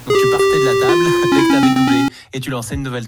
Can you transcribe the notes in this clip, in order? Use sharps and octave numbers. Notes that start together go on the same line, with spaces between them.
G#4
G4
G4
F4
C#4
E4
C#4
C4
C4
C#4